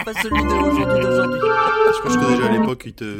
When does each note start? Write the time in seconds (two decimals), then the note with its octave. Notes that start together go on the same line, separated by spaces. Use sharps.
0.31 C#2 D4 C6
0.79 B2 C5 F6
1.39 G#4 A4 D6 E6 F6 G6
2.05 A#1 B3 C#6 G6
2.42 G#3 A3 A#5